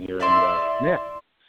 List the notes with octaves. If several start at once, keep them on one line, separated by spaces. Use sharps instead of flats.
E4 D5 E5 C6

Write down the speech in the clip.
here. And uh, man,